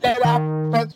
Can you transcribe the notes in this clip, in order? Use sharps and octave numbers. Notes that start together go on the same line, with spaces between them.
D#3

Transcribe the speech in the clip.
that out, that's